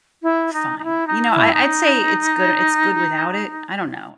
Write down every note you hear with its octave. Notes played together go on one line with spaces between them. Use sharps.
E4
D#4
D#4
E4
D#4
E4
D#4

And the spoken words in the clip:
fine. You know, Fine. I, I'd say it's good. It's good without it. I don't know.